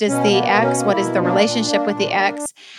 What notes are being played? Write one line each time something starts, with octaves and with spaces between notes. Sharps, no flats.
B2 C#4
A#3 B3
B2
C#4
A#3
E4
B2
A#3 D4
A#2
A#3
A#2
A#3